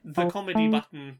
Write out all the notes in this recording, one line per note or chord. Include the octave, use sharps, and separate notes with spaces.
F3
A3